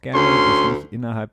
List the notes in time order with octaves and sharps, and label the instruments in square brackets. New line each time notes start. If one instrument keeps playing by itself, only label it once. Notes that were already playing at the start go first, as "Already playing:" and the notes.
[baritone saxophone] D2 [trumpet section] C#4 C6